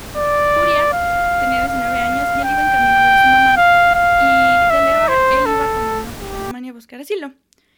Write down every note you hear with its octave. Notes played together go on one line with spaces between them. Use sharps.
D5
F5
F5
G5
F5
F5
E5
C5
A4
G4